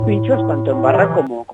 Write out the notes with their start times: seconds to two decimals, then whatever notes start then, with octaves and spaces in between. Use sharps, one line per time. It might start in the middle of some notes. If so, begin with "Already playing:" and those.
Already playing: A2
0.32 A2
0.72 A2
0.86 C3
0.95 F#3
0.99 E3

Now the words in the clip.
pinchos tanto en barra como,